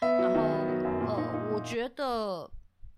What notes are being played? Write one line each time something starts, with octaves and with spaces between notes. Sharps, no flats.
B3 E5
F#3
D#3
B3
F#3
F#2
A#2
D#4
D#4
A#2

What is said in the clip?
然后呃，我觉得